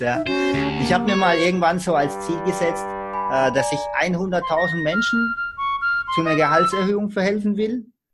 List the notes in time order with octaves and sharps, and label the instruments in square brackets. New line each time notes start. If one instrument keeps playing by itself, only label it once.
[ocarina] D#4 [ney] E5
[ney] C#4 [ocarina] F#4 [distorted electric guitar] C5
[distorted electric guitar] D2 [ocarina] G4
[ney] A#3
[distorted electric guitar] C#5
[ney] C5
[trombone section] G2 G3
[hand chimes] G#5 B5
D5 G#5 A#5
[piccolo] C6
A#6
F6
F6
C#6
F6
C6
D#5
E6
C6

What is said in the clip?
Ja. Ich habe mir mal irgendwann so als Ziel gesetzt, äh, dass ich 100.000 Menschen zu einer Gehaltserhöhung verhelfen will.